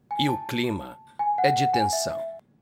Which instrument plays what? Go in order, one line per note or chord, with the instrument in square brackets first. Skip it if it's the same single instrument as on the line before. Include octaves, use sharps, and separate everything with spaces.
[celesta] G#5
A5
G#5
F#5
F#5
G#5
E5